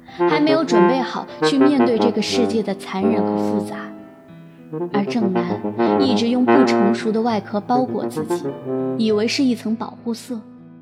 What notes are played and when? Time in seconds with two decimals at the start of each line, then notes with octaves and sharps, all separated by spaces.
0.19 F3
0.30 D#3
0.48 C#3
0.67 F3
1.42 D#3
1.60 C3
1.79 A#2
1.99 G#2
2.26 G2
3.02 G2
3.11 G#2
4.72 D#3
4.79 F3
4.94 C#3
5.07 C3
5.21 A#2
5.35 A#2
5.49 G#2
5.64 G#2
5.78 A#2
5.87 G#2
5.97 G2
6.06 G#2
6.47 A#2
6.56 C3
6.65 A#2
7.74 C#3
7.88 A#2
8.02 A#2
8.16 D#3
8.30 F3
8.44 C#3
8.58 C3